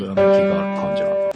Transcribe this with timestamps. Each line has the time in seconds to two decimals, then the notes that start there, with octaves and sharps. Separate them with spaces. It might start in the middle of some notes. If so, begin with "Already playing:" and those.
0.17 G3